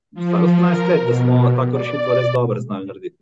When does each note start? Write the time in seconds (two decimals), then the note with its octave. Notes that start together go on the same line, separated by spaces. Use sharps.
0.14 F3
0.66 A#4
1.01 B2
1.72 D5